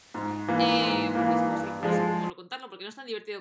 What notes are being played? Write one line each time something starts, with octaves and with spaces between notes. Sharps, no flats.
G#2
E3 A#3
G#2
E3 A#3
G2
F3 G#3